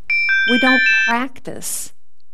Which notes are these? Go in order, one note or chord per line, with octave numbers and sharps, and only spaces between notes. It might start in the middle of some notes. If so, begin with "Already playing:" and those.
D7
G6
G7
A6
E7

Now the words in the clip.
We don't practice